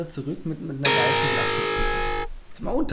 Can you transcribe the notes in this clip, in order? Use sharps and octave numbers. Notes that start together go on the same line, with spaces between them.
G#4 A#4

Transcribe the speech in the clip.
er zurück mit, mit einer weißen Plastiktüte. Mal, Und,